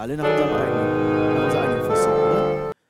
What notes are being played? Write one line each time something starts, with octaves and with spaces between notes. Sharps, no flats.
D#3 F#3 D4 G#4 A4
G#2 B2 D#3 G#3 D#4
D2 F3 G3 A4